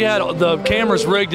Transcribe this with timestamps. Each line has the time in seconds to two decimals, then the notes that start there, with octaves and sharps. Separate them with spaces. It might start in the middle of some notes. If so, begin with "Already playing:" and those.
Already playing: C3 F4
0.16 C5
0.45 G3
0.65 C5
0.75 A#3 A#4
0.92 A4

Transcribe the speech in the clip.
had the cameras rigged